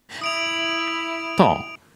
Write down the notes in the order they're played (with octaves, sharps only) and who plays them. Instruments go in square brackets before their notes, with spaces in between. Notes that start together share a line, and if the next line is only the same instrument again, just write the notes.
[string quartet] E4 [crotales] D#6 D7 F7